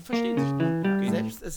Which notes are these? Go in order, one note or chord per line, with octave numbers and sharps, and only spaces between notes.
A#3
C#3
E3
G3
A2